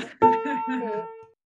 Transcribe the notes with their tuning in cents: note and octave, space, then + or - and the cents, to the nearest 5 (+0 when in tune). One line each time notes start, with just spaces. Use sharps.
A4 +35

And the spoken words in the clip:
Sí.